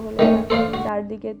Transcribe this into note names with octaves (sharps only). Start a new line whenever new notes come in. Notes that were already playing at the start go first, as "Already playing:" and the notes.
D#3 A3 C#4
A4 C5 D5 F5
F#4